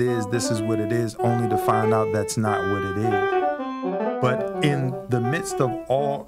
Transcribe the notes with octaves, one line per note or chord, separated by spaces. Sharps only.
B3
B3
C4
D4
E4
F#4
G4
F#4
F#4
F#4
G4
A4
G4
F#4
G4
G4
F#4
D4
C4
F#3
G3
A3
B3
A3
G3
F#3
E3
F#3
G3
F#4
G4
G4
F#4
E4
A3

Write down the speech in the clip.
is, this is what it is, only to find out that's not what it is. But in the midst of all